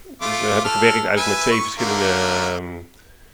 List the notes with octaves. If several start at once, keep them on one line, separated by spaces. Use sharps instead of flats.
A3 F4 D6
A4 F6
B4 E5 G#5
C#6
D3 A3 A#3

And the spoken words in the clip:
dus we hebben gewerkt eigenlijk met twee verschillende, ehm,